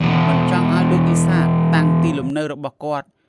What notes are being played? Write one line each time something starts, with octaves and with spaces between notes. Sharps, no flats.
E2 B2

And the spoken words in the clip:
មិនចង់ឲ្យលោកអ៊ីសាតាំងទីលំនៅរបស់គាត់